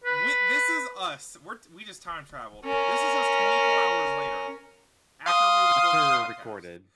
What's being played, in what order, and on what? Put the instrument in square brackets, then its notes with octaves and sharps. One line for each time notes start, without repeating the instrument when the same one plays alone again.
[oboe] B4
[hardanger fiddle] C#4 A#4
[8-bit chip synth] F5 C6 D#6